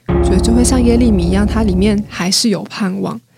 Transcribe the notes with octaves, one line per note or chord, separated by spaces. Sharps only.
G#1 C#2 C#3 F3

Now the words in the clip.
所以就会像耶利米一样，它里面还是有盼望。